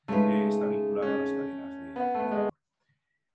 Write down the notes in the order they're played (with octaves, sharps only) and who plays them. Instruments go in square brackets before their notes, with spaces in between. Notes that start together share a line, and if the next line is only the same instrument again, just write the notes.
[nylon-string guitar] C#3 G#3 D#4 G#4 B4 [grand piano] A3
[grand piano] C#4
B3
A3
B3
G#3